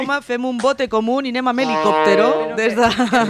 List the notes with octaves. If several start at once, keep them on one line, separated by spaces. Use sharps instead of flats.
D#3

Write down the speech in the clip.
Jaume, fem un bote comú i anem amb helicòptero Però des que- de...